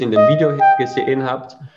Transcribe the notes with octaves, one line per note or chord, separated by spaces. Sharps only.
D#5
G5